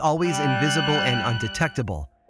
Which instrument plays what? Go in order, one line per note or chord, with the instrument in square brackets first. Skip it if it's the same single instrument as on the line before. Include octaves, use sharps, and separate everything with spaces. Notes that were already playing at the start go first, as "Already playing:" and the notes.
[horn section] G3 [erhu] F#6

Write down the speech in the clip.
always invisible and undetectable.